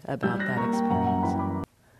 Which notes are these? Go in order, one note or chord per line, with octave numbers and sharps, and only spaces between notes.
G3 E6 G6
F#6 A#6
A#3 A#5 C#6
G5
F#2 F#5 A#5
F#5 A#5
E3 G5 B5
B5 D6